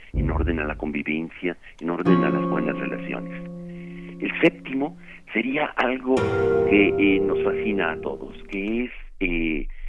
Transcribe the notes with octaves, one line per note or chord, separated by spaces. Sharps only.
G#1 D2
F3 C#4
E2 G2 A#2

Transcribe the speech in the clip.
en orden a la convivencia, en orden a las buenas relaciones. El séptimo sería algo que eh, nos fascina a todos, que es eh,